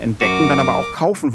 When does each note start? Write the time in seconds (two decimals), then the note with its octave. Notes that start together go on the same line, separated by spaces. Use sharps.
0.21 F#2 F#4 A#4 D6